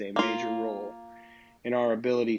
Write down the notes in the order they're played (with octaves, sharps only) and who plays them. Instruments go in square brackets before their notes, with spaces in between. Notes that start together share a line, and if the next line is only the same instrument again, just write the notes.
[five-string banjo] A#3 F4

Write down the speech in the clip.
a major role in our ability